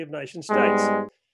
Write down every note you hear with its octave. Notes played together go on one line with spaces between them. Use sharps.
G#2 G3 G#3 B3